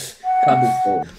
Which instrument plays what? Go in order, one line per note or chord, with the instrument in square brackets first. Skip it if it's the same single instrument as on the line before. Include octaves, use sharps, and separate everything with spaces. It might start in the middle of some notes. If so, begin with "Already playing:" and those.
[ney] F#5